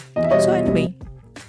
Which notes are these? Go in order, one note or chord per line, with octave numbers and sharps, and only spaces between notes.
E2 D#5
E5
B2 G3 C#5 D#5
E2
B2 G3